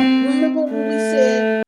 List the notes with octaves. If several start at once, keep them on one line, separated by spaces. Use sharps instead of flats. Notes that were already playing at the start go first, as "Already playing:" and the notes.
Already playing: C4
A3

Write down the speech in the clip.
Remember when we said